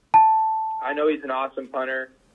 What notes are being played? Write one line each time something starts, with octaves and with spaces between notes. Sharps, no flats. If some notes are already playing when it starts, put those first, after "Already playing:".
A5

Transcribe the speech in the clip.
I know he's an awesome punter.